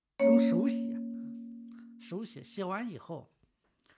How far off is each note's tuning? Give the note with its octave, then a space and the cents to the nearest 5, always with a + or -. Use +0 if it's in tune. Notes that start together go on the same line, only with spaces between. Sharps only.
A#3 +0 C#4 +0 C#5 +0